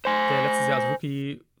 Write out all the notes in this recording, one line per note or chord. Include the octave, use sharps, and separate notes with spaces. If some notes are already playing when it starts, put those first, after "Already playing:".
C5 G#5